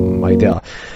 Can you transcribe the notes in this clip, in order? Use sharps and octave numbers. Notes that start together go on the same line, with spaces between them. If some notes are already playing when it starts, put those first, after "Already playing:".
Already playing: F#2 A#3
A#3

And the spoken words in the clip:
ma ei tea,